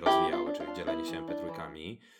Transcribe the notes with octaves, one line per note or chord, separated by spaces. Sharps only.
E3 E4 G4
B3
F4
D4
F4
D4
B3 E4
E3
D4
E3